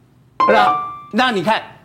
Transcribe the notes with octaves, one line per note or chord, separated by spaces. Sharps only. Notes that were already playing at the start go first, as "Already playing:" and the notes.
C6
C5
F#5
D6